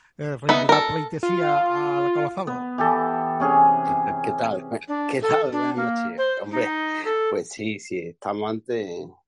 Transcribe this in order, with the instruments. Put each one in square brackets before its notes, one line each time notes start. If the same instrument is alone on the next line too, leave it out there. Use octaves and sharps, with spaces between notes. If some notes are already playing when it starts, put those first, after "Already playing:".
[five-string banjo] B3 D#4 E5
A4 A#4
[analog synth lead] F4
[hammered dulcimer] B3
E3 G4 A4
C3 C#4 G#4
[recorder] D4
A4
D4
A#3
C5
D#4
A4